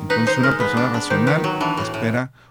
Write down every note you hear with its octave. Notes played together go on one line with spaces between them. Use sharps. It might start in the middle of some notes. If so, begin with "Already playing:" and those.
Already playing: D#3
D#4 B4
D#4 C5
G#3 A#4
B3 B4
D4
D4
D#3 C5
D#3 B4
F#3 F#4
E3 D4
A2
A2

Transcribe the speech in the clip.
Entonces una persona racional espera